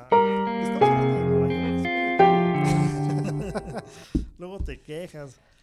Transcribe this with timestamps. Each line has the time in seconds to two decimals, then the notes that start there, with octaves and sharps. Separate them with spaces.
0.12 G3 A#4 A#5
0.47 A#3
0.81 C3 G#4 G#5
1.16 F2
1.50 C4
1.85 F4
2.19 F3 G4 G5
2.54 D3